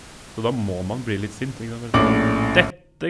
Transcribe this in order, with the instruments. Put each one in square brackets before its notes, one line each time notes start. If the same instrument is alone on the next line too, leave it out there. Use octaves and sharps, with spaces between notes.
[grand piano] A#1 A2 C#4 D6 F#7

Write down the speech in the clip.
Så da må man bli litt sint. Ikke sant? Bare sånn Dette